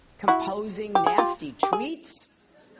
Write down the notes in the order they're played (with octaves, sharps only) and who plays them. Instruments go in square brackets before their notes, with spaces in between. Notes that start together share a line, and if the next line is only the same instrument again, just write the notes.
[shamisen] E4 F#4
G4
G#4
F4 G4
G4
G#4